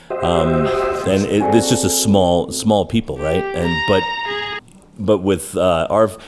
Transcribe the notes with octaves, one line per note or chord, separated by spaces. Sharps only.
F#4 G4 C5 D#5 E5
C4 F#4 G#4 A4 D5 G#5
G4
A#5
G#4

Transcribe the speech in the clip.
Um, and it, it's just a small small people, right? And but but with uh, our